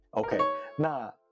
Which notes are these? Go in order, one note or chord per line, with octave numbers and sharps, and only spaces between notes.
A#4
D#4
C#5